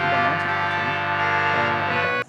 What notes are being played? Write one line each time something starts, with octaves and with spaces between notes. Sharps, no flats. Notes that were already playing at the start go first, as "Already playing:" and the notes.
Already playing: G2 D3 F3 F4 G4
G4 A4
G#4 A#4
B4 C#5